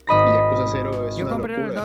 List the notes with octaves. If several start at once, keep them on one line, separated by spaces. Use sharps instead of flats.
G#1 D#5 B5 A#6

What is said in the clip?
Y Yakuza 0 es Yo una compré los locura.